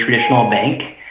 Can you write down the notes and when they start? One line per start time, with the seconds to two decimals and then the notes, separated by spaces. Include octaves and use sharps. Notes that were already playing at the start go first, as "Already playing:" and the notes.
0.18 G#5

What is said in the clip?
traditional bank.